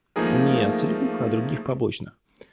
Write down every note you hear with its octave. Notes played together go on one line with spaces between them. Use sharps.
F3 A3 A#3 D#4 G#4 A#4